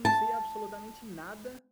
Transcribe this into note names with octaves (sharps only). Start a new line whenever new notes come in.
A5